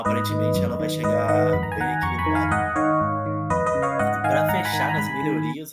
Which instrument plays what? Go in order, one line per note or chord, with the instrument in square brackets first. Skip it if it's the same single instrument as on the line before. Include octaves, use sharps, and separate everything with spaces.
[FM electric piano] G#2 B4 D#5
D#3
F#2
D#3
G#2 B4 D#5
D#3 D#5 F#5
F2 B5
A#5
G#5
D#3 F#5 A#5
F2 A#5 C#6
G#5 B5
D#3
F5 G#5
G#2 D#5 F#5
D#3 C#5 F5
G#2
D#3
F2 B4 D#5
B4 D#5
C#3
C#5 F5
G#2 D#5 F#5
D#3 F5 G#5
G#5
G#2 F#5 A#5
G#5 B5
D#3
G#5 B5
A#5
G#2 G#5 B5
D#3